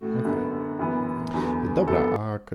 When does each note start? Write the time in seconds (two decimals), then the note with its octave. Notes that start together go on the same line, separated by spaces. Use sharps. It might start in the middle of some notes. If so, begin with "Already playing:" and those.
Already playing: A1 A2 A3 F#4
0.25 F#2 D3 B3
0.79 F#2 E3 B3
1.34 E2 D3 F#3 B3
1.87 F#2 F#3 B3 A4